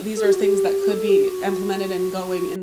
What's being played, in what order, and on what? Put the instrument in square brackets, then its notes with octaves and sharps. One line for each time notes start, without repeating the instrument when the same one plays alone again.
[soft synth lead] A4
G4
F#4
G4
G4
A4
G4
F#4
F#4